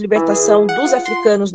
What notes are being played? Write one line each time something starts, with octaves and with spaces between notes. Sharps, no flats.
E3
G#4
F#5
F4
C6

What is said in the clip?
libertação dos africanos